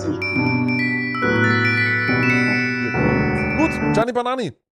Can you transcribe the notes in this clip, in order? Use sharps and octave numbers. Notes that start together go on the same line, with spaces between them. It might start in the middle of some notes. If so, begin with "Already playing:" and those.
Already playing: G2 F#3 C#4 F#4
D7
B2 G3 D4 D7
D7
D7
B6
E6
A2 F#3 B3 F#6
F#6
A6
B6
D7
B6
C#7
B2 G3 C#4 F#4 D7
E7
C#7
D7
E1 D2 D3 F#3 B3
D7
D7
E7
D3 A3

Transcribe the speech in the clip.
ziemlich cool. Ja, cool. Gut, Gianni Banani.